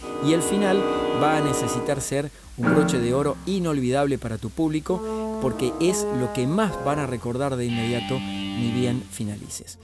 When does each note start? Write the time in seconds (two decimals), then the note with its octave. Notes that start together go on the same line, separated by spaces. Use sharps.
0.02 F#2 D#3 B3 D4 G#4
2.63 F2 A#2 D#3 A3 F6
4.89 A3
5.52 E2 A#2 D3 D#4 E4
5.87 G#3
6.66 C#2 B2 G3 F4 G#4 C5
7.69 G2 G4